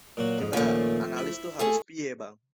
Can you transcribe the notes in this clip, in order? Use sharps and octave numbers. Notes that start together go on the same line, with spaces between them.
A#2 F#3 F#4
F2 G#2
D#2 A#2 F3 A3 C#4
E4 E5
A3 G#4 A4